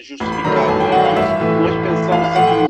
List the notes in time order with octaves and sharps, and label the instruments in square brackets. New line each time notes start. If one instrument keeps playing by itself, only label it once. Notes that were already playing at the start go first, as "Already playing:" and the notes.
[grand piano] A1 B5
B5
G2 D#3 F#3 A3 A#5
A5
A1 G#5
G5
G2 D#3 F#3 A3 F#5
F5
A1 E5
A2 E3
A1
A2 E3
A1 F5
F5
A2 F3 A3 F#5
G5